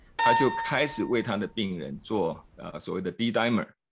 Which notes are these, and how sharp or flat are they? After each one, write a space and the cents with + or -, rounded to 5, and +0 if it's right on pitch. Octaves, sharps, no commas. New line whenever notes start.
A#5 -35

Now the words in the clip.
他就开始为他的病人做呃所谓的 B dimer，